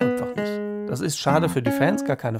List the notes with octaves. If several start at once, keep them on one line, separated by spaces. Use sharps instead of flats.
B3
G#3
F2
C#4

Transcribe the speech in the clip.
einfach nicht. Das ist schade für die Fans, gar keine